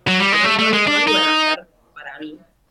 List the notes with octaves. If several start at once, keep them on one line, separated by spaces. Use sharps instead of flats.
F#3
G3
G#3
A3
A3
G#3
D4
D#4